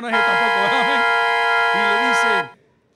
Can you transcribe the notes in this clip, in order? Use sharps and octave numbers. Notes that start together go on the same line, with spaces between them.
A#4 F5 G#5 B5 C6